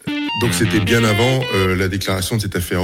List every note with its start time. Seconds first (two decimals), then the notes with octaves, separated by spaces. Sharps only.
0.08 D4
0.29 A#5
0.44 F2
0.65 F2
0.87 A#3
1.08 F4
1.43 B4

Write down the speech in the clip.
Donc c'était bien avant euh, la déclaration de cette affaire.